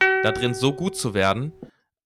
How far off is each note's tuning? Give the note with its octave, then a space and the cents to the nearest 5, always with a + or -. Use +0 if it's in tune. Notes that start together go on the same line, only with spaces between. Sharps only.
F#4 +45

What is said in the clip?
da drin so gut zu werden